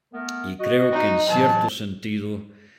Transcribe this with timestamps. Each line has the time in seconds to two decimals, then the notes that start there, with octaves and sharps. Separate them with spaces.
0.13 A3 B3 A#4
0.60 F#4 D#5
0.92 D#4
1.29 A2 E3 F#3 A5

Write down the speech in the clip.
y creo que en cierto sentido